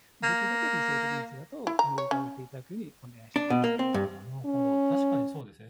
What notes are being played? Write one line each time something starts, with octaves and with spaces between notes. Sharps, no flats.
A#3
E4
A#5
C#5
C#4
D4
B2
A#3
C4
G2
C#4